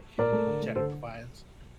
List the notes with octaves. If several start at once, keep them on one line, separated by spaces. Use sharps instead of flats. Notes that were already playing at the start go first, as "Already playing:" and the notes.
A#2 A#4 D5
A3
D3
A3
D3 A4 C5